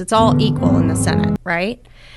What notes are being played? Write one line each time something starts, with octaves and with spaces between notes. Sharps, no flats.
A1 E2 B2 D3
G#1 E2 B2 F#3 C4
F#1 E3 G#3